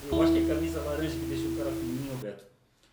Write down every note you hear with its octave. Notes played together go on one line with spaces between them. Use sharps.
D#2 E4